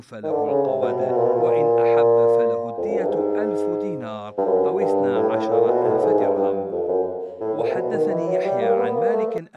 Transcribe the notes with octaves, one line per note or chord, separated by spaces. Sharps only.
D#3
D3
C#3
C3
B2
C3
B2
A#2
B2
A#2
F2
F#2
G2
G#2
G2
F#2
G2
A2
A2
A#2
B2
A2
G#2
G2
G2
F2
F#2
A2
A#2
C3
B2
D#3
E3
F#3
G3
A#3
B3
A#3
A3